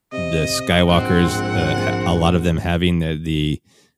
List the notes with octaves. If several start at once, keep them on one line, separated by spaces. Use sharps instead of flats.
C3 D#5
A#1 G#2 C4 F#5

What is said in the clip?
the Skywalkers, uh, a lot of them having the, the